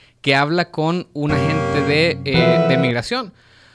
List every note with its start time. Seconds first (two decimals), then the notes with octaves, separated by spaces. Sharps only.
1.29 F#2 C3 A#3 C#4 G4
2.34 F2 A#2 E3 F3 B4 E5 F#5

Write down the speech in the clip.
que habla con un agente de, eh, de migración.